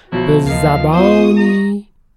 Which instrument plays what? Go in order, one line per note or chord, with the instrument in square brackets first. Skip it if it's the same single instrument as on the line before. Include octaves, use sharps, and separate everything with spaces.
[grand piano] B1 B2 F3 [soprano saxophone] E4 [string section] F#4
[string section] D2 E3 F3 [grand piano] A#3 D#5 [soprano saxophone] F5
[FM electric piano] B3 F4 [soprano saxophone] C5 [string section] C#6 D#6
[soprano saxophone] A#5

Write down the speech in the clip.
به زبانی